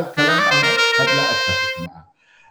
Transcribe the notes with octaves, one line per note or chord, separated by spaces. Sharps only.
D4
D#4
D5
C5
A#4
A#4
A#4
C5